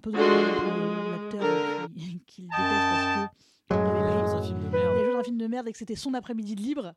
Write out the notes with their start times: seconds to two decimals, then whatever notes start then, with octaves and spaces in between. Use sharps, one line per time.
0.14 D3 G#3 F4 F#4 C6
0.62 G#3
1.38 D3 A#4
2.52 F#2 D#5 G5 A5
3.71 F#2 A2 F#3 G#3
4.73 B4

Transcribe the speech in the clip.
peu drôles. Par exemple, le- l'acteur qui, qui le déteste parce que il avait Il a pris, joué dans un film de merde. il a joué dans un film de merde et que c'était son après-midi de libre.